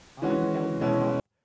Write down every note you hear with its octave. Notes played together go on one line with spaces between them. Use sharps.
E3 G#3 C#4 F#4
B2 G#3 C#4 E4